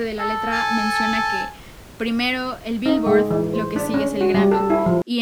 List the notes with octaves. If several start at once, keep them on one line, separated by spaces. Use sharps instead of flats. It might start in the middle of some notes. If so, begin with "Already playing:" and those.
A4
G#5 A5
D#4
G#3
E3
C5
D4
C#4
F#4
G3
A4
E4
F3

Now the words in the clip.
de la letra menciona que primero el Billboard, lo que sigue es el Grammy. Y